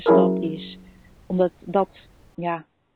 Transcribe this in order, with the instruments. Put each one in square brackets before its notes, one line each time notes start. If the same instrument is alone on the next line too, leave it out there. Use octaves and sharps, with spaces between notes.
[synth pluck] F#3 C#4 E4 G#4 A#4